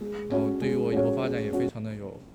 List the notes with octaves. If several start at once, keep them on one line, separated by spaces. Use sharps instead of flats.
G#3
C#4 F#4 C#5
G#3
C#4 F#4 C#5
G#3
C#4 F#4